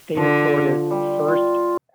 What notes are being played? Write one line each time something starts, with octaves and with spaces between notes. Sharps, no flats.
D3 F3
G3
F4